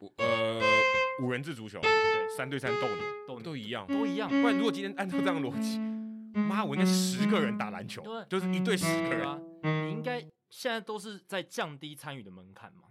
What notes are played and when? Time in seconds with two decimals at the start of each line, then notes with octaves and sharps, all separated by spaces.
0.19 C#5
0.60 C5
1.83 A4
2.66 G#4
3.89 C#4
4.29 C#4
5.12 C#4
5.53 A3
6.35 G#3
6.76 F#3
7.17 G#3
8.40 F#3
8.82 E3
9.64 D#3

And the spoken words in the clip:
呃，五人制足球，对，三对三斗牛，斗牛都一样，都一样。不然，如果今天按照这样的逻辑。妈，我应该十个人打篮球，对，就是一队十个人。对啊，你应该现在都是在降低参与的门槛嘛？